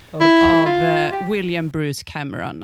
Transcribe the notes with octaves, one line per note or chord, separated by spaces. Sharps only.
E4
F4
G4